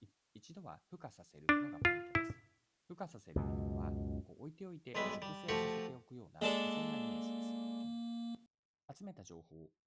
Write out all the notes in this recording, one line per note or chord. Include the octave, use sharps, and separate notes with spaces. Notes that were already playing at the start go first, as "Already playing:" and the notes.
D4
F4
E4
C#2 F#2 B2
B1 G3 G#3 B4 E5
G3
F3 A3 F#4 G4 F#5 C#6
G#3 A#3 D4 A4